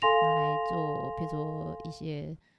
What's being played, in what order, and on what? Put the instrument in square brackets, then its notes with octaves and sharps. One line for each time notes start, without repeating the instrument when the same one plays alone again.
[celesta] A4 F5 G#5 C6 A#6 F7